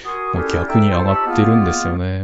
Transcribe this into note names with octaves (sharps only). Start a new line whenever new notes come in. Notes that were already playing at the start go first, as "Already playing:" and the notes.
F#4 A#4 G#5 C6 C#6 D#6
G3 C#4 E4 F4 G4 A4
A3 D#4 D5 E5 G5
F3 F4 A4 C5
D#4 G4 A5 B5 C#6 E6
G#3 A#3 B3 F4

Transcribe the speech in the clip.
まあ、逆に上がってるんですよね。